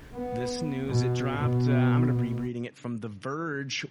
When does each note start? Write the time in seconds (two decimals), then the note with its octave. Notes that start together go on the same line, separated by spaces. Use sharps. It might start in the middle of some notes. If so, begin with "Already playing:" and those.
0.15 B3
0.86 B2
1.40 B2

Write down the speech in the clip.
this news. It dropped. Uh, I'm gonna be reading it from The Verge.